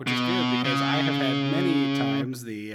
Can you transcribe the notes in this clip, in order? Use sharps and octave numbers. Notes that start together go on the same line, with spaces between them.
B2
C#3